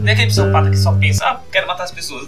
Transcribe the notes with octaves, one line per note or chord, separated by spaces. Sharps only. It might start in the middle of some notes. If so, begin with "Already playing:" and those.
Already playing: G#2 G#3
G2 G3